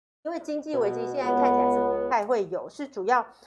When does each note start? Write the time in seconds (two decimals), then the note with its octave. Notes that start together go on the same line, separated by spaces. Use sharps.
0.73 B2
1.21 C#2 B3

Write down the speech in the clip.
因为经济危机现在看起来是不太会有，是主要